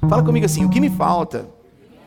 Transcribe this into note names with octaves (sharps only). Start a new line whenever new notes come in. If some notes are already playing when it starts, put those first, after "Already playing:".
D#3
F#3